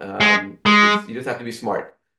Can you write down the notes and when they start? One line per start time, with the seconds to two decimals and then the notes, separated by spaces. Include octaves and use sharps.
0.20 G#3
0.66 G#3